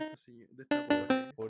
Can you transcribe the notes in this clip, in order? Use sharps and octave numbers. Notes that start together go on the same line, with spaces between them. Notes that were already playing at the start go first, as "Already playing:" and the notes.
Already playing: D#4
D4
D4
C4